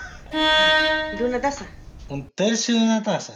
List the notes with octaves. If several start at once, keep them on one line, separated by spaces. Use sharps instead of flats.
D#4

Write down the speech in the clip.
De una taza. Un tercio de una taza.